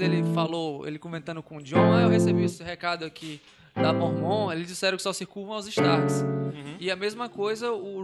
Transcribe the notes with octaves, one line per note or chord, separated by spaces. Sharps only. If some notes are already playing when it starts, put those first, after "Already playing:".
Already playing: E3 A3 D4
A2 F3 A3 C4 F4
A2 E3 G3 C4
C#3 F#3 A3 D4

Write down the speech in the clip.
ele falou, ele comentando com o John, ah, eu recebi esse recado aqui da Mormon, eles disseram que só circulam aos Starks. E a mesma coisa o